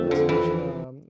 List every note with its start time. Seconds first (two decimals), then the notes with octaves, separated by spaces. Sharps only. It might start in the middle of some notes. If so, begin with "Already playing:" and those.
Already playing: F2 A3
0.11 D3
0.29 E3